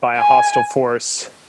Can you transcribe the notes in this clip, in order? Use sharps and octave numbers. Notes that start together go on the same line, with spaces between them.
G#5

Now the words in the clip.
by a hostile force